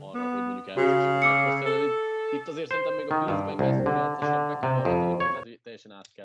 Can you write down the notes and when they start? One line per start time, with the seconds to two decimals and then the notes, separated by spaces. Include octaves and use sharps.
0.14 B3
0.77 C#3 F#4
1.22 D6 E6 C#7
1.66 A4
2.71 C5
3.11 D#3
3.28 G2
3.59 C2
3.86 D3
4.22 D3
4.63 C3
4.85 F2
5.20 C#5